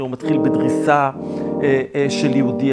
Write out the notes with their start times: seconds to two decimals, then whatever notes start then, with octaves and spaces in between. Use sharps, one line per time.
0.22 D#3 G3 C4 D#4 A4
1.10 F2 D#3 G3 A#3 D4
2.00 D3 G3 A#3